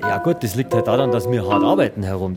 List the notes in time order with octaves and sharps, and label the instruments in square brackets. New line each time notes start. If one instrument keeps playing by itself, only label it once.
[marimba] F5 B5 F#6
[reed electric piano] F4 B4 C5
F#4 B4
[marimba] D4 E4 B5